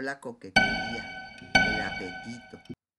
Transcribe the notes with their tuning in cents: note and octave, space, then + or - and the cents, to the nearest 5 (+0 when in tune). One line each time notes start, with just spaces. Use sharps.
F#5 +35
F#5 +30